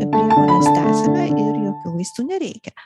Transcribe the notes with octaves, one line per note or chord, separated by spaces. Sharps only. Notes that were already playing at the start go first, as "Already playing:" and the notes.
Already playing: D3
A3 A5
A5
D3
B5
D3
A5
A3
D3
D3